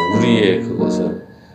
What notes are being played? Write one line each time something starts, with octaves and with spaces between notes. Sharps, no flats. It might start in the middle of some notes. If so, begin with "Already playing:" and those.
Already playing: B5
F#3 A#3 D#4
A#2
F#3 A#3 D#4